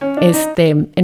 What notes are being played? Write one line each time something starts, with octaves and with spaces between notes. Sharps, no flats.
C#4
D4
D#4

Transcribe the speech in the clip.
este,